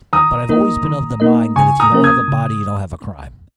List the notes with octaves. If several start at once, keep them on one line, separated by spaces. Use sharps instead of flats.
D#3 A#5 D#6
A#3 D#4 A#4 D#5
D#3
A#3 D#4 A#4 D#5
C#3 G#5 C#6
A#5 D#6
F3 A#3 C#4 A#4
D#6 G#6
C#3